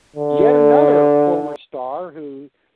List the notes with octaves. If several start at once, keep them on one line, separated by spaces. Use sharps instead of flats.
D3